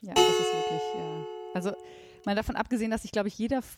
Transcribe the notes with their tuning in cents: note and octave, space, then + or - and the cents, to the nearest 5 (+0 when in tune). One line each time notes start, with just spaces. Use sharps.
F#4 -25 A4 -35